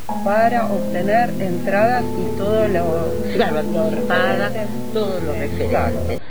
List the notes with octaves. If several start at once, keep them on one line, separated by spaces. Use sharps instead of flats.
G#3 G#5
G#3
B2 E5
G#3 D5
C3 C5
E3
C3
E3
B2
B2
G#3
B2
F2 A4
A3 A4
A3 G#4
F2
B2 F4
A4
A3 G#4
B2 B4
A3
G#3
G#3
G#3 A4
G#3 F4
B2 A4
G#3 B4
B2 C5
B2 D5
B2 F5
A3 A4
B2
A3
A3 G#4
F2 A4
A3
F2
E2 C5
A3 D5
B2 E5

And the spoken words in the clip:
para obtener entradas y todo lo, claro, lo referente. Todo lo referente.